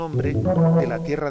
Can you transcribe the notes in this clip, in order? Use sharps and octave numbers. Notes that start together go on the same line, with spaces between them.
B2
F#2
A2
F#3
E3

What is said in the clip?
hombre de la tierra